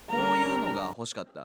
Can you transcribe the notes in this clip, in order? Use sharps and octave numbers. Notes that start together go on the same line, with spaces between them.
D3 G3 A#3 A#4 A#5
D3 G3 D4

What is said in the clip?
こういうのが欲しかった。